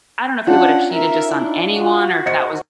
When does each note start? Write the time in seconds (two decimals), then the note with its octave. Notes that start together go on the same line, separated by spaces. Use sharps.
0.47 C#4 D4 F4 F#5
0.92 D#4 A#4 E5
1.31 D4 E4
1.77 F4 F#4
2.26 C5 D#5 C#7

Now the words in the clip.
I don't know if he would have cheated just on anyone or if that was